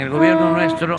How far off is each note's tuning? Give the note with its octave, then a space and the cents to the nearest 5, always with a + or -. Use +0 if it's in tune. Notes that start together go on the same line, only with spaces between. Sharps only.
E4 -30